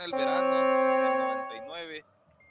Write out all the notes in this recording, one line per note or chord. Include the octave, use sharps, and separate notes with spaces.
C4 C#5